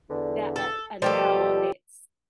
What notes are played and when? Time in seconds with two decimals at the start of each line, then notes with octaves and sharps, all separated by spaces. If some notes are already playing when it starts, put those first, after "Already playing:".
0.10 E2 D3
0.56 A4
1.02 D#2 B2 F3 G3 G4 A4